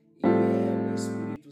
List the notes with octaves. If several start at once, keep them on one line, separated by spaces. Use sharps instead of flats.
A2 G3 C4 F4 A4